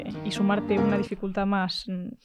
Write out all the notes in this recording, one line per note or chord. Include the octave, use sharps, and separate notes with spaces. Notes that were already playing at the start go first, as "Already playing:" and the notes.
Already playing: G2
D#3
A#3
G2
G#4
C#2 A#3 A#4
A#4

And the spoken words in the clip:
y sumarte una dificultad más mm,